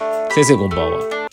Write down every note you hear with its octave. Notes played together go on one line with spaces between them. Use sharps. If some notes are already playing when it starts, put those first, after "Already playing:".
Already playing: A3 D4
G4 B5
A3
D4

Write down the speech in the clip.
先生こんばんは。